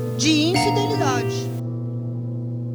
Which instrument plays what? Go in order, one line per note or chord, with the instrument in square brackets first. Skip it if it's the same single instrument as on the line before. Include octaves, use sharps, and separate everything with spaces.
[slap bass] A1 B2 D4 [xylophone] F5 F#5 A#5
[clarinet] G4